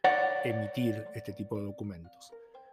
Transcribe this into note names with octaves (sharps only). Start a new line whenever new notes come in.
C#5 D5 F#5